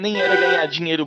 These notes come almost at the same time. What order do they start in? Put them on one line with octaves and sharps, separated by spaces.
B4 G4 F#4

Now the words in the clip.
nem era ganhar dinheiro